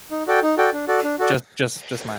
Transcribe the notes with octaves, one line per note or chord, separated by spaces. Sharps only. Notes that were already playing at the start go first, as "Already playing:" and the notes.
D#4
F#4 A4 D5 G5
D#4
F#4 A4 D5 G5
D4
F#4 A4 D5
D4
F#4 A4 D5